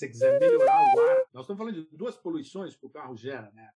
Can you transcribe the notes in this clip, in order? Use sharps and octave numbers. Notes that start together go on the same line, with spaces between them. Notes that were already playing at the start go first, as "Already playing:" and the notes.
C5
C#5
C5
A#4
C5
G5
G#5
G5
A#4
C5